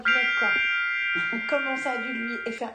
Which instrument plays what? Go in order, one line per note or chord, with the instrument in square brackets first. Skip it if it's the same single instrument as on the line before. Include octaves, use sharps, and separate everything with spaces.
[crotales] F6 G6 B6 C7 D7 F7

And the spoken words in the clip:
du mec, quoi. Comment ça a dû lui et faire